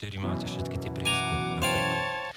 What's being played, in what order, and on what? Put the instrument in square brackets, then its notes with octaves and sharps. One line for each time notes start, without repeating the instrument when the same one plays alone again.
[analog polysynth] F#2 B2 E3
[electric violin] F#5 D6 [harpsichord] G#5 A#5
[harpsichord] C5 F5 G5 [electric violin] C#5 A5